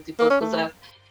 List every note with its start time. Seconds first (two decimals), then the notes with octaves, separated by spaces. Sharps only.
0.19 A#3
0.30 C#4
0.40 A3